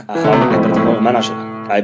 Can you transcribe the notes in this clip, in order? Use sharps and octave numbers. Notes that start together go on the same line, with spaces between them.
E3
D3
C3
B2
A2 F3 G#3 C4 E4
A2